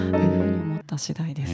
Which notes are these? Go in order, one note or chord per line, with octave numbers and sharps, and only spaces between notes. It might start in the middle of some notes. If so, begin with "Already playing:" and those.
Already playing: F#2 G#3
D#4 A4 D#5
G#3